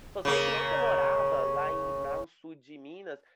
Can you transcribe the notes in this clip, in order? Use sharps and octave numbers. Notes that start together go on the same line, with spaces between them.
C#3 A#3